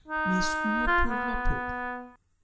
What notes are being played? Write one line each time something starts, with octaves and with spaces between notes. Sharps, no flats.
D#4
F4
B3